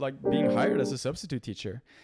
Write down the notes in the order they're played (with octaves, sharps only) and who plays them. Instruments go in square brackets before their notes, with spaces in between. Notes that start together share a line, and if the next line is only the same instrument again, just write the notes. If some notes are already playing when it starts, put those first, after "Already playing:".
[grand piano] G3 A#3 D4 G4 A#4
[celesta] D5
C5
G#4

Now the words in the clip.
like being hired as a substitute teacher.